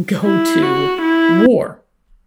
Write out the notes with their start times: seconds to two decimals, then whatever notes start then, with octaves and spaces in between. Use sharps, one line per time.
0.24 E4
0.62 F#4
1.02 E4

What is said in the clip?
go to war.